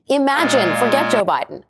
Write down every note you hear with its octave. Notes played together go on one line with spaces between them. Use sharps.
A#2 G#3 F4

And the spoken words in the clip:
Imagine, forget Joe Biden.